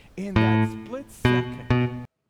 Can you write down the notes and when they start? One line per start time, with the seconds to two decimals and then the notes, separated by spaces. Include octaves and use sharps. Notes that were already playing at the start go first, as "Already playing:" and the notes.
0.36 A2
1.25 B2
1.70 B2